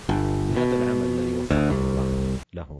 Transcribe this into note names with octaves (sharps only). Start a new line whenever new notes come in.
G1
B2
D2
C2